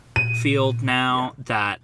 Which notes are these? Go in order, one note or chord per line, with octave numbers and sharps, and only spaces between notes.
A#2 D#7